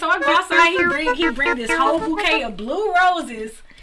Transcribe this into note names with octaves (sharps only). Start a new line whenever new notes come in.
C#5
E4 D5
F4 C#5
C5
F4
C#5
B4
E4 A#4
F4 A#4
E4 A#4
A4
A4
G#4
A4